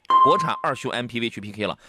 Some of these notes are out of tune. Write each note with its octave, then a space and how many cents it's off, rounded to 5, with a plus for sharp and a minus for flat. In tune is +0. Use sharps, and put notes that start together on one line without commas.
C6 +0